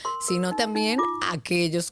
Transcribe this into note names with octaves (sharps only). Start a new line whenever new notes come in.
A#4 C6
A#4
D#4
D#4
F4 D6